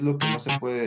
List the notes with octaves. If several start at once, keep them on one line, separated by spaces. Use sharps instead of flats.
D#3
C#3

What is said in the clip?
lo que no se puede